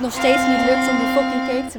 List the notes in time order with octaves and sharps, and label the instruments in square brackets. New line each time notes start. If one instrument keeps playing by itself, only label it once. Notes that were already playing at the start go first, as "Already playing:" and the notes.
[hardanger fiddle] C4 F5